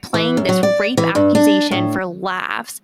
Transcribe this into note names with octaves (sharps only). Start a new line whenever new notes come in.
E3
F#2
F#3
D5
E3
G2
D4
A2